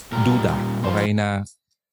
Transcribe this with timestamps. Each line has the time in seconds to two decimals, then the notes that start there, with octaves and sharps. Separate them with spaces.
0.12 A#2 G3 A#4
0.83 A2 F3 C5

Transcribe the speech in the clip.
duda, okay, na